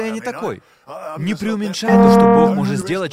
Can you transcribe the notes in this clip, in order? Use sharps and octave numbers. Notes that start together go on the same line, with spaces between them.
G3 A#3